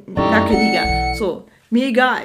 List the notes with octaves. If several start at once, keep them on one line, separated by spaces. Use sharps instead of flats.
F#2 D#4 E4 G4 A4 D5 C#6
C4 F#5 C#7
B1 E3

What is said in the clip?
Nackeliger. So, mir egal.